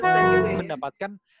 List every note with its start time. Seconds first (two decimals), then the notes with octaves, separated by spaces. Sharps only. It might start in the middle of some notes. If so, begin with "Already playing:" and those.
0.03 E3 F#4
0.21 F#1